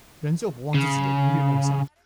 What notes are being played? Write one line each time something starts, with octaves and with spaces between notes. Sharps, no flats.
C#3